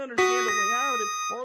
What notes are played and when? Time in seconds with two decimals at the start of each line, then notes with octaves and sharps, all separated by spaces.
0.18 F#4 D#6 B6
0.48 A#6